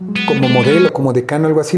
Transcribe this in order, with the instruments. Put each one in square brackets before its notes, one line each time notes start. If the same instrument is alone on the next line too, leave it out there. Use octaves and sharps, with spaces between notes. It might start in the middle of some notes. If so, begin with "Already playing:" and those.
Already playing: [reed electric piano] F#3
G#3
[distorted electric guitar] B3
[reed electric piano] A3
[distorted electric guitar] D4
[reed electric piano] G#3
[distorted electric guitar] B3
[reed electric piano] G#3 [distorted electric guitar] C#4